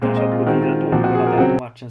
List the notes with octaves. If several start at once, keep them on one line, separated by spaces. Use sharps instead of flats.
A#2 G#3 C4
D#5
F4
D#3 G#3 C4 F#4
F4
A#2 F3 C4 F#4
F#4
G#4
A#4
F4
C#3 F#3 C4 F#4